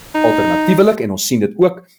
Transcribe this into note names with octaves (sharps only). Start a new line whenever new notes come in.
D#4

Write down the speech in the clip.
Alternatiefelik en ons sien dit ook,